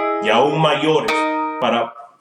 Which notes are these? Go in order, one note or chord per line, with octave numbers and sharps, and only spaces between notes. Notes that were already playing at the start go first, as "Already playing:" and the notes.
Already playing: E4 G#4 D#5
D#4 A#4 D#5